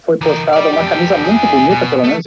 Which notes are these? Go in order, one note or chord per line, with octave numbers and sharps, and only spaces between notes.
E3 A#4
G4 D5
F2 G4
E4 G#4
B2
A3